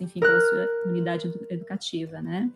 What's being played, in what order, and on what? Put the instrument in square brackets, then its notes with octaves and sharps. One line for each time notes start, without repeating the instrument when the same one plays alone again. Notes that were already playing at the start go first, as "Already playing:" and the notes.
[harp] A#4 F6 F#6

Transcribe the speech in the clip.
enfim, pela sua unidade educativa, né?